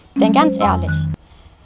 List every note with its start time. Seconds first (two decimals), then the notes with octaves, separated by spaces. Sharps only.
0.16 F#3 G#3 C#4
0.41 C5
0.60 F2 G#5 C6 E6
0.88 D#3 F#6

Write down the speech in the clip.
Denn ganz ehrlich,